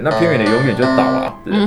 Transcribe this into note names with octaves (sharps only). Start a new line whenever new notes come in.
A2
D4
C3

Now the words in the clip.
那偏远的永远就倒啊，对不对？